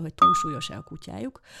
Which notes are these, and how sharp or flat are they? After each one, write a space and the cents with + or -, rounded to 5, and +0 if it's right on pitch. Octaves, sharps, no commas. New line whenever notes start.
D#6 -20